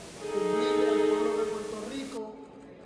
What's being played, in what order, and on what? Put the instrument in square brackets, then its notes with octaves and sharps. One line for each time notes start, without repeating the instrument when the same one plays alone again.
[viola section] D#4 A4 [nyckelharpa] G#4